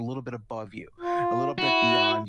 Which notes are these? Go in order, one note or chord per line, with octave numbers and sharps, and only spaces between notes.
F4
E4 F#4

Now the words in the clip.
little bit above you, a little bit beyond